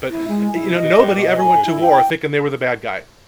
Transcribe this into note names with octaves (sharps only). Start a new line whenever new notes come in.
E4
G#3
E4
D#5
G4
D#5
G#5
E4
G5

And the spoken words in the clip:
But you know, nobody ever went to war thinking they were the bad guy.